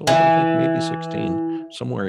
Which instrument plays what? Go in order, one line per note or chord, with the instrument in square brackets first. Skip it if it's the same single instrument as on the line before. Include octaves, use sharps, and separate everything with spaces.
[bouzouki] E3